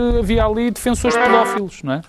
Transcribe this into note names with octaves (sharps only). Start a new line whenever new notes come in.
D#3
A#3
B3
G3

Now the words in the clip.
havia ali defensores de pedófilos, não é?